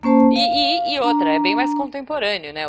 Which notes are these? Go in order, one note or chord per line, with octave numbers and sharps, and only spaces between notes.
A#3 C#4 C5 A5
F5
D4 A#5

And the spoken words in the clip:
E, e- e outra, é bem mais contemporâneo, né?